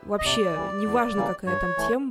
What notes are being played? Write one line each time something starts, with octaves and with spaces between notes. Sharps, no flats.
D#5
C3 D5
E3 G3
E2
C#3 E3 G3 A#3
G2 C#5
E3 A3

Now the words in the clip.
вообще, неважно, какая там тема